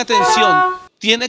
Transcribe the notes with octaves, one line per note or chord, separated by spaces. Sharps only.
B4
F#4
A4
F#4